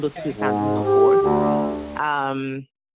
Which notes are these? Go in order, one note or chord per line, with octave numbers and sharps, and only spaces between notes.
G#2
G4
D2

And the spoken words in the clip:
though okay. two is kind of the middle of four. Um,